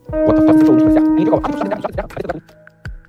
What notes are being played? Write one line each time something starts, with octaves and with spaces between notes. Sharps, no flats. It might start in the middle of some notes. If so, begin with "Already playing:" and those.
D#4
D4
G3